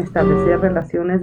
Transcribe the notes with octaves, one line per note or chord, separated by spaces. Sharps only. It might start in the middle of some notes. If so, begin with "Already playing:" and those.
F#1 F#3 G4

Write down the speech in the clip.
establecer relaciones